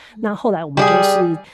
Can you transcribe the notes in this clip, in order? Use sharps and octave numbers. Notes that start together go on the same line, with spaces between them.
G3 G4 G#4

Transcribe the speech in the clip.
那后来我们就是